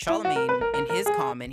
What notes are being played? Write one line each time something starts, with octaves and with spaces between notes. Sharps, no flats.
E4
F#4
A#4
B4
A#4
A#4
A#4
G#4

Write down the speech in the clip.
Charlemagne, in his comment,